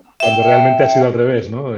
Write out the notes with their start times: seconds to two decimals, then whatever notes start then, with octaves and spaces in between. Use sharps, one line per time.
0.20 E5 G5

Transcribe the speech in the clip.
cuando realmente ha sido al revés, ¿no?